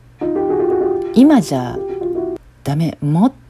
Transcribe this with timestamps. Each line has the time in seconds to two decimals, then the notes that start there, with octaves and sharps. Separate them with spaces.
0.21 D#4 F4
0.35 F4 G4
0.49 F#4 G#4
0.59 F4 G4
0.70 F#4 G#4
0.81 F4 G4
1.76 G4
1.89 F#4
2.01 F4
2.15 E4 F#4